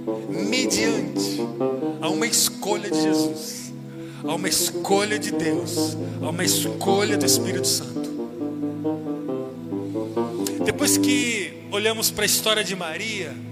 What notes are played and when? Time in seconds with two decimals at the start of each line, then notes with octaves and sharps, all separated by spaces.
0.07 A2
0.28 G2
0.35 A2
0.42 G2
0.49 A2
0.56 G2
0.64 A2
0.71 G2
0.78 A2
0.85 G2
0.94 F2
1.16 G2
1.38 A#2
1.60 C3
1.81 D#3
2.04 D#3
2.70 F3
2.91 D#3
4.24 D3
4.45 D#3
4.60 F3
4.74 F3
4.90 D#3
5.11 D3
5.32 D#3
5.45 D#3
5.55 F3
5.77 D#3
5.99 F2
6.21 F2
6.43 G2
6.64 A2
6.86 A#2
7.09 D3
7.22 C3
7.36 A#2
7.49 C3
7.96 D3
8.18 A#2
8.40 D3
8.62 D3
8.84 D#3
9.06 D3
9.28 C3
9.71 G2
9.94 A2
10.16 A#2
10.38 G2
10.60 F2
10.82 G2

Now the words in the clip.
mediante a uma escolha de Jesus, a uma escolha de Deus, a uma escolha do Espírito Santo. Depois que olhamos para a história de Maria,